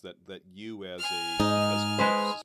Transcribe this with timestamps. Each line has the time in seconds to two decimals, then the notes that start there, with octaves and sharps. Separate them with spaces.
0.99 G#5 F6
1.40 G#2 D#4
1.98 G#3 B4 C5